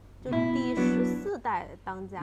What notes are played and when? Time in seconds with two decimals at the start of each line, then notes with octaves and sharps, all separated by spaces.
0.31 B2 E4
0.77 F#3 B3 D4